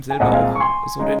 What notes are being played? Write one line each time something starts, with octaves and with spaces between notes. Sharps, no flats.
G#5
C2 A#2 G#3 C4 D#5 F#5
F5 G#5
C#6
G#5 C6
C#3 G#3 D#4